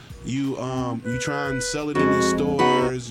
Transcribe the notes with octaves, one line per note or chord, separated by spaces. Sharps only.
C4
B4
F2 G#3 F#4
B3 D#4 F#4 B5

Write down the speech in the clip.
You um you try and sell it in these stores.